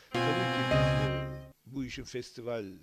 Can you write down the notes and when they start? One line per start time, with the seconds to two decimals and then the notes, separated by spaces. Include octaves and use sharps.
0.14 B2 C4 F4 G#5
0.71 C#2 C#3 D#5